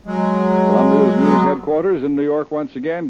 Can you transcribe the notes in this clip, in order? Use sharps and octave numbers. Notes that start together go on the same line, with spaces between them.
F#3 G#3
B3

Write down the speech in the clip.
Columbia's news headquarters in New York once again.